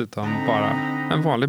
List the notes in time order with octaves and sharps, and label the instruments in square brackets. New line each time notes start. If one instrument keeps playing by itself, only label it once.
[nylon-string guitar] D3 [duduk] C4 [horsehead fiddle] D#4 A#5 [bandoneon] D#5 F#5 B5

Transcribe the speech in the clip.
utan bara en vanlig